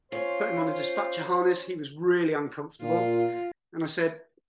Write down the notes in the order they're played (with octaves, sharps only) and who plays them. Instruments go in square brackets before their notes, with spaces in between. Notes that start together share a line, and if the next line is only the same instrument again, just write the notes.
[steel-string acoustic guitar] C#4 [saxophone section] F4 [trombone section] C5
[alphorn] A#2 [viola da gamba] F4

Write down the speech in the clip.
put him on a dispatcher harness. He was really uncomfortable. And I said,